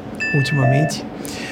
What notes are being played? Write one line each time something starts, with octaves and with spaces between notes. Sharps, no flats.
A6 E7
D5 E5 F5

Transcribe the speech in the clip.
ultimamente.